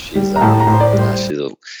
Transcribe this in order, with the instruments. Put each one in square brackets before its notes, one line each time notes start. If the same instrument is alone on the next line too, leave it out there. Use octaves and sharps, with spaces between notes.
[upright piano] G3
A#5
A2 A5
A#5
A2
C5
D5
G3
C5